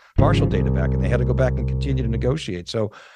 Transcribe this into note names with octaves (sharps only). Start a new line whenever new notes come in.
G#1 G#2 C#3 F3
C2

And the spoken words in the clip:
partial data back, and they had to go back and continue to negotiate. So,